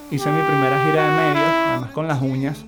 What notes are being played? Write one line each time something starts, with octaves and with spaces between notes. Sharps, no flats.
G4
F#4
E4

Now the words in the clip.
Hice mi primera gira de medios, además con las uñas.